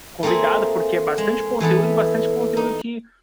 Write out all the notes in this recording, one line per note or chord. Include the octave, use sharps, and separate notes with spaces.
A3 A#3 C4 F4 G#4
G#3
E3 A3 B3 A4
D#4